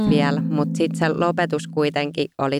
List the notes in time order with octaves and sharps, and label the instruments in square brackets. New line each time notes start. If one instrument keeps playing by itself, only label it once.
[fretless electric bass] E3 A3 B3 C4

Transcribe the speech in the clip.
Mm. vielä, mutta sitten se lopetus kuitenkin oli